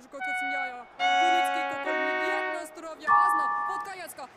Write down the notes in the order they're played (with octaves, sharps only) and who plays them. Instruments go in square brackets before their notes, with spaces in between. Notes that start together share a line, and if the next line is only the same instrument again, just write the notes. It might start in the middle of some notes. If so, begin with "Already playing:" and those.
[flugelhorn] F#5
[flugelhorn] C#4 [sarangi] F#5
[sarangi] D#4 [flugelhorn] F#4
[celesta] G#5 A#5 C#6 D6 A6